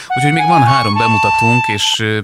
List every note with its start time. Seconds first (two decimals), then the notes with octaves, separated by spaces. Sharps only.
0.10 F#5
0.39 G#5
0.66 C#6
0.95 A5